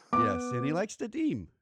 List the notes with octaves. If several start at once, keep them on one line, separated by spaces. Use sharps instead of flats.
B3 D6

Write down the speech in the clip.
yes, and he likes to deem.